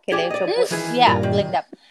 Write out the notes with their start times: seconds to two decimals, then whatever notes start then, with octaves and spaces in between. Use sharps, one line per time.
0.12 G4 G#4 D5
0.30 D5 D#5
0.71 D#3 E3 G#4
1.07 G2 A#2 G3 F4 A#4
1.23 D#3